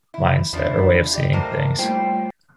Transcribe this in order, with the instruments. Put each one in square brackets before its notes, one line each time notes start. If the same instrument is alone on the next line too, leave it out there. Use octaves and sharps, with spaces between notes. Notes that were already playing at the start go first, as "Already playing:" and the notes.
[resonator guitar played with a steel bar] E4
[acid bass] E2 [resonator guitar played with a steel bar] F3 D4 E4
[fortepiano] G4 D5 D#5
[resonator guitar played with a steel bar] A2 A#3 C5 [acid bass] A#4
[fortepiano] A2 F3 [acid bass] G3 [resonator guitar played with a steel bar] C5 [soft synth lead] G5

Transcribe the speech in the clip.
mindset or way of seeing things?